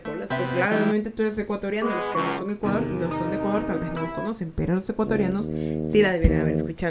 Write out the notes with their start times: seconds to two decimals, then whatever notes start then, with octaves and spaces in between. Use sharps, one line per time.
0.05 A3
0.30 C3 B3 C4 G4 E5
0.71 E3 G3 D#4 D#5
1.82 G#3 B3 G#4
2.15 C#2 F#2 C6 C#6
2.63 E2 C3 D#3
3.11 D#4
3.96 E4
5.05 C#2
5.37 D#2
6.24 D#2 E3